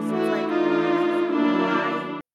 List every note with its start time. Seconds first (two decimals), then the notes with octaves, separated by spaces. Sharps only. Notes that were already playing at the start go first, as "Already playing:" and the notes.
Already playing: E3 A3 D4
0.10 E4 F#4
0.50 E3 A3 D4 D#4 F4
1.29 D#3 F#3 A#3 D4 E4